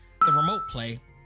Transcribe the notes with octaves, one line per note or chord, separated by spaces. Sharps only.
E6